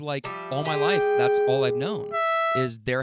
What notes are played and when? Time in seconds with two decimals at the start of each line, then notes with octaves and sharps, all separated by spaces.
0.24 F3 G3 E5
0.65 G#3 G4 G#4 G5
2.14 E5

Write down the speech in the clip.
like all my life. That's all I've known is their